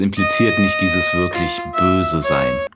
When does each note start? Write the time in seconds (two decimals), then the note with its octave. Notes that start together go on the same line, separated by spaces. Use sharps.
0.18 D#5
1.33 F4
1.74 E5
2.22 C#5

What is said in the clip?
impliziert nicht dieses wirklich böse Sein.